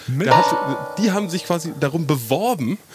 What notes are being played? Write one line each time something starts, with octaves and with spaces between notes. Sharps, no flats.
D#3 C#4 D4 B4 A#5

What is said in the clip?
mit- Da hat, die haben sich quasi darum beworben,